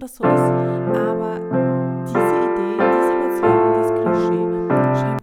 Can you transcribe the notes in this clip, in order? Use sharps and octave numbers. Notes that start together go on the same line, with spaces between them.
C3 F3 D4 F4 A4
F3 A3 C4
C3 F3 C4
G3 F4 A4
G3 C4 F4 A4
A2 A3 F4 A4
F3 A3 F4 A4
C3 G3 D4